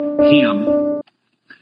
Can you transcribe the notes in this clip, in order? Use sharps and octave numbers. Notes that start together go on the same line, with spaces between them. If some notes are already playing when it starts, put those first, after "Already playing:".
Already playing: D4
D4
D4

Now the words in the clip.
him.